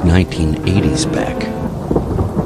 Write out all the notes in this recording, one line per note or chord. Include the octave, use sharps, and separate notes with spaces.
C3
D#3
C3
D#3
E3
C4
B3
A3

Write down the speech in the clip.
1980s back.